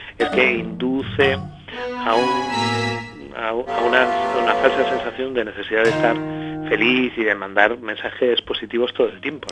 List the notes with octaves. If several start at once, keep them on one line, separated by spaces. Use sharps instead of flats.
D4 D#5 F#5
G3 A3
E3 F3 A#3
F#1 A2
F#2 D3 F#3 F4 F#4
B3
C#3 F#4 G#5 B5
A2 A#3 G#5 A#5 E6 B6
F#3 A3 B3 F4 G4
D#3 D#4 F4